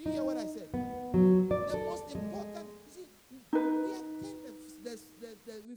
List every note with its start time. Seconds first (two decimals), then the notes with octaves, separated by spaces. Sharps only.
0.06 D#4
0.74 B3
1.14 F#3
1.51 D5
1.74 A4
2.15 G#3
3.53 D#4 B4